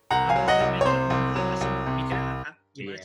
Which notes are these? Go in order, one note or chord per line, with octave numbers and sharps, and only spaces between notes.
C2 F#5 A#5
F5 G#5
F#3
D#5 F#5
C2
C#5
C3 C5
C2
F#3
C2
C3
C2